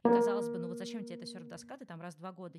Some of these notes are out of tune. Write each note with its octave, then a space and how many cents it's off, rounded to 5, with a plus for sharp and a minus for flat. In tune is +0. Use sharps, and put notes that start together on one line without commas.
A#3 +20